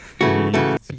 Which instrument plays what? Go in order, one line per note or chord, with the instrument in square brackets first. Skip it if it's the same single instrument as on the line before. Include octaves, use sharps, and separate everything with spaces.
[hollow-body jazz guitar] C#3 E3 A3 F#4
C#3 E3 A3 F#4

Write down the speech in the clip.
и